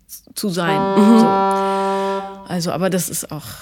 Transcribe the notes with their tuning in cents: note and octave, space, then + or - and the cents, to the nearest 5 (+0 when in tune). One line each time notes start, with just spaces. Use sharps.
G3 -10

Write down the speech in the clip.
zu sein. Mhm. So. Also, aber das ist auch